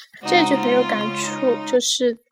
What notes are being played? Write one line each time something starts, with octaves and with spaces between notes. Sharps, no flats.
C#3 G#3 C4 D#4 F#4
F4
C#3 G#3 C#4
D#4